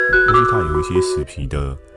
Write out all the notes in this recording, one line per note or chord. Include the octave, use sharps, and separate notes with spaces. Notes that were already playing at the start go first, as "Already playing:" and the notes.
Already playing: F#4 B4 G#6
F#4 F#6
E6
F#4 D6
F#4
F#4
F#4